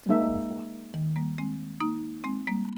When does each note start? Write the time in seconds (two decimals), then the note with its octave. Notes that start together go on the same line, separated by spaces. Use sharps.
0.09 G#3 A#3 D#4 E5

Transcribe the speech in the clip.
dem Buch vor.